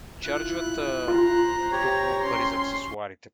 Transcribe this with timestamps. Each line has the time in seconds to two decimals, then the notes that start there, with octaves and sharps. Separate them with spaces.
0.24 E4 F4 F#6
1.08 F4 C5 A#5
1.72 G4 C#5
2.24 C#4 C6